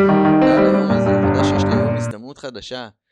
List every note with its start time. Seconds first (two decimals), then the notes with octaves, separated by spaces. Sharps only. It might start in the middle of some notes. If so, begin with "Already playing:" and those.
Already playing: G3
0.09 D#3
0.25 D#3
0.42 C4
0.57 G3
0.74 G3
0.90 A#2
1.06 G2
1.23 G1
1.39 G2
1.55 G1
1.71 A#2